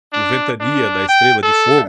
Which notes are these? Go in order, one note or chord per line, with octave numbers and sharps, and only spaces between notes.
D4
D4
G5
A4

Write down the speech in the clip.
o Ventania da Estrela de Fogo